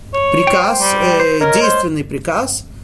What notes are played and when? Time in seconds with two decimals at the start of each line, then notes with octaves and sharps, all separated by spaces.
0.14 C#5
0.47 C5 G5
0.79 G3
1.20 C5
1.41 A#4 C#5 D#5 F6
1.62 C5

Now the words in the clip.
приказ, э, действенный приказ,